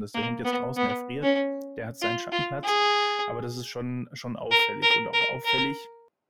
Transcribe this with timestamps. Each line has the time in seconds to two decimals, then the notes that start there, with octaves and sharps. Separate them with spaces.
0.15 A#3
0.45 B3
0.77 B3
1.23 C#4
2.02 F4
2.32 F4
2.64 G#4
4.51 A#4
4.82 A#4
5.13 A#4
5.45 A#4